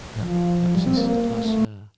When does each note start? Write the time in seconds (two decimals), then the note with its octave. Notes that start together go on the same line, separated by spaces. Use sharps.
0.20 F3
0.64 F3
0.75 G3
0.86 C4
0.97 A#3
1.08 A#3
1.29 A3
1.41 A3